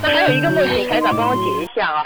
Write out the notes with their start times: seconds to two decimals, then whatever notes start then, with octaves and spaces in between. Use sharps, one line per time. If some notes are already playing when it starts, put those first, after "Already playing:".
0.06 D4 G6
0.16 G#6
0.25 D3 G6
0.48 F#3
0.70 B3
0.90 D#4
1.01 C6
1.11 A2 D6
1.21 C6
1.33 F#3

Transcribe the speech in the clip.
那还有一个梦，请台长帮我解一下啊。